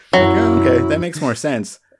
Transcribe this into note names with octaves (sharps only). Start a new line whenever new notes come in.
F#2 F#3 E4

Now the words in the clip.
Like oh, okay, that makes more sense.